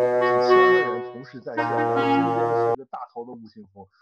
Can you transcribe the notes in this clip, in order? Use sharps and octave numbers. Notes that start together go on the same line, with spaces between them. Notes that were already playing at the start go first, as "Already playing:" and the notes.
Already playing: B2
F#4
F#4
A#2 D#4
D#4
C#4